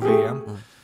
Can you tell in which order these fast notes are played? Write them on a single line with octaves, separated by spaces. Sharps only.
G4 G#4 A3